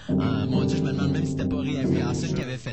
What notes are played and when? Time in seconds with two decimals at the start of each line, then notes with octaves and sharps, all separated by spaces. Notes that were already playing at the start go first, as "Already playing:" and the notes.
0.09 F#2 D3 G3 C4
0.52 F#2 D3 G3 C4
0.97 F#2 D3 G3 C4
1.41 F#2 D3 G3 C4
1.84 F#2 D3 F#3 B3 E4
2.28 F#3